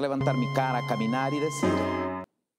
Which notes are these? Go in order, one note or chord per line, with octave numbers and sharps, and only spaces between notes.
C#3 C6
F#2 C4 D#4 G#4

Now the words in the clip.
levantar mi cara, caminar y decir